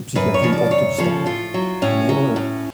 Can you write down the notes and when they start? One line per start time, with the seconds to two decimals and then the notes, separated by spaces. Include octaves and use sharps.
0.15 F#2 B4
0.34 C#5
0.43 C#3 F3
0.52 D5
0.71 F#2 C#5
0.98 C#3 F3 A4
1.26 A2 F4
1.54 F#3
1.82 A2 C#4
2.09 F#3
2.36 A2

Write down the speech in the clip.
psychiatrie op te bestaan. Een hele